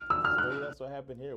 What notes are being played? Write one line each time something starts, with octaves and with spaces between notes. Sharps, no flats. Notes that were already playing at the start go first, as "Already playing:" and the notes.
Already playing: F6
E6
F6
F#6